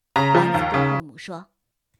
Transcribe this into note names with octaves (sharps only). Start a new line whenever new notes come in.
C#3 A#5
F3
D#2
C#3